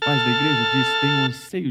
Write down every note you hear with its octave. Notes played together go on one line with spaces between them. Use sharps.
A4 A5 F6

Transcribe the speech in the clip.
pais da igreja disse: Tenho anseio